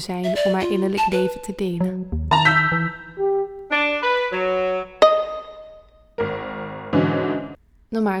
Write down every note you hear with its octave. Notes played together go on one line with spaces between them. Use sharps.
E5
D5
F4
A5
B4
F#3
D#2
D#3 A5 A#5
E6 G6 B6
E3
G4
D4
B4
F#3
D#5
G#1 A#4
G#2 B2 D3 E3 C#4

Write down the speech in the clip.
zijn om haar innerlijk leven te delen. Normaal